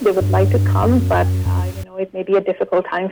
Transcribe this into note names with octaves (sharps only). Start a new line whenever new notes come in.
G2
F#2
F#2
F#2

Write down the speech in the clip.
They would like to come, but, uh, you know, it may be a difficult time